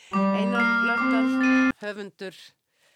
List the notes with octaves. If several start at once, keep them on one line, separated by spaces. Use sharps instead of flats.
G3 D6
A#3 F6 C7
C4 D6
C4 A6 D#7